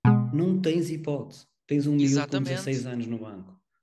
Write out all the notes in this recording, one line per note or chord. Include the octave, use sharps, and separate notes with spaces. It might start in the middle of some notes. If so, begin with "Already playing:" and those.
B2 G#3